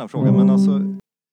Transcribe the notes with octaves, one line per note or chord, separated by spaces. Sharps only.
D3
C3
G3